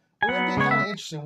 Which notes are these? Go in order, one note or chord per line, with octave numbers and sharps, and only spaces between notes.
G#5
F#3 B3 F#5
C#3 G#3 B3 C#5
E5